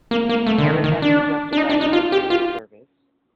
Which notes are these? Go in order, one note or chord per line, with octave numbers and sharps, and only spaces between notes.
A#3
A#3
A3
D3
D#3
D#3
D4
D4
D#4
D4
D#4
F4
G4
F4